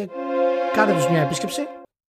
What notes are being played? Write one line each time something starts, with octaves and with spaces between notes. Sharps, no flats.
C#4 F4 C5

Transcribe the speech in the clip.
κάντε τους μια επίσκεψη